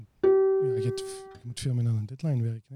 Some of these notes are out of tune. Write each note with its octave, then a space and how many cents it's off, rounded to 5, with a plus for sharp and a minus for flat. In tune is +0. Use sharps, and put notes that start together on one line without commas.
G4 -30